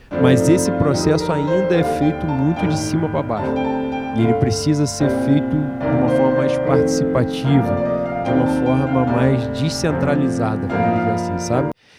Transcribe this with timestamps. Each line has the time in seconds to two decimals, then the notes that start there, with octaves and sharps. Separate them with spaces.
0.11 G2 F3 A3 C4 D4
0.39 D#4
0.65 F4
0.93 F2 D3 G3 D#4
1.20 A#4
1.47 C5
1.74 D#2 D3 G3 F5
2.02 G5
2.29 A5
2.56 A1 G2 D#3 G5
3.37 D2 D3 G3 C4 A5
3.56 G5
3.64 A5
3.92 G5
4.18 G2 D3 A3 F5
5.00 C2 A#2 G3 C4
5.81 C2 C3 D#3 A#3 D5
6.08 C5
6.31 C5
6.36 D5
6.63 F2 D#3 A3 C4
7.44 D2 C3 F3 A#3 F5
7.64 D5
7.77 D5
7.85 D#5
8.06 F5
8.25 D#2 D#3 G3 C4 G5
8.46 A5
8.66 G5
8.87 F5
9.07 D2 C3 G3 D5
9.89 D2 C3 F3 C4
10.70 G2 F3 A#3 F5
10.83 D#5
10.96 F5
11.51 D#3 G3 A#3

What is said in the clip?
mas esse processo ainda é feito muito de cima para baixo. E ele precisa ser feito de uma forma mais participativa, de uma forma mais descentralizada, vamos dizer assim, sabe?